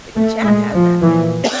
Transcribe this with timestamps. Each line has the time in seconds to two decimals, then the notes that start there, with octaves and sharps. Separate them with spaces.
0.15 A3
0.44 A#2 G#3
0.73 F3
1.02 A#2 E3